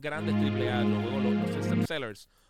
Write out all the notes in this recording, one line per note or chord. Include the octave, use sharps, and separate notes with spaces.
G#2 G#3 F4
G#2 F3 A#3